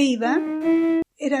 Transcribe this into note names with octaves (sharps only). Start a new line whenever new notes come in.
D#4
E4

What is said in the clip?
iba era